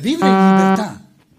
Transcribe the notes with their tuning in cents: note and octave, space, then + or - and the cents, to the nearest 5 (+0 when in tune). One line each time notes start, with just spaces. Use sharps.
G3 -40